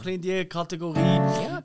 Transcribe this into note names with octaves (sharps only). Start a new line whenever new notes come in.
C#3 F#3 A3 D4